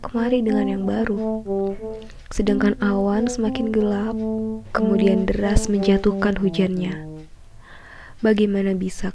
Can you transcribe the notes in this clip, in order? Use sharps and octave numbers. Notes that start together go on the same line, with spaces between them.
B3
C4
B3
A3
G3
A3
C4
B3
B3
C4
B3
A3
A3
A3
G3
G3
E3
D#3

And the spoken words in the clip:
kemari dengan yang baru. Sedangkan awan semakin gelap, kemudian deras menjatuhkan hujannya. Bagaimana bisa